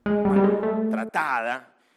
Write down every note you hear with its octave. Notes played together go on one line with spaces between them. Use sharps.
G#3
G3
G3
G#3
A3